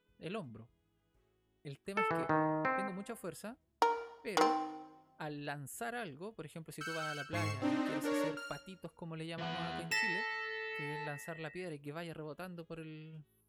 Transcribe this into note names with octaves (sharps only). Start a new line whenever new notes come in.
A4
E3
D#3
C4
A#4
D#3 C4
E6 F#6 G6 C#7
G#2 C#6 C7 C#7 E7
C4 D4 D#4
D4 A#4 C#5
F6
E3 F#5
A4 A#6 B6 E7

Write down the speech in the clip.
el hombro. El tema es que tengo mucha fuerza, pero al lanzar algo, por ejemplo, si tú vas a la playa y quieres hacer patitos como le llamamos acá en Chile, que es lanzar la piedra y que vaya rebotando por el